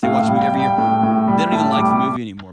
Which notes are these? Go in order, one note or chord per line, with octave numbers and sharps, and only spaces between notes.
A2 F5
F5
G3
G5
G3
G5
A2
A2
G3
A2 A5
D6
G3
D6